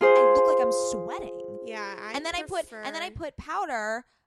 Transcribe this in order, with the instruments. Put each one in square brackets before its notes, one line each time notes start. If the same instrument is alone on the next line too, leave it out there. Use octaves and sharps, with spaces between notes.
[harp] F4 G#4 C5